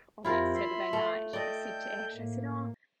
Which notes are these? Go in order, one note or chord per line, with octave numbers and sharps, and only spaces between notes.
F2 C4 E4 F4 G4 A#4
E5 B5 C6
A3
A4 D5 D#5 G5 G6
A2 A#3